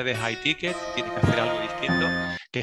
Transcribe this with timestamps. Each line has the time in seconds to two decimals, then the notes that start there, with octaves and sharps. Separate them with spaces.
0.14 F#4
0.67 F3 E4 D#5
1.22 D#3 A#3
1.88 F2 A6